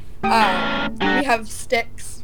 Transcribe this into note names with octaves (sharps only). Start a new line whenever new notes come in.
A3 G4 G5 D#6
E2 C#4
F#3 G3 D4 F#4 G4 A4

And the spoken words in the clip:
um, we have sticks.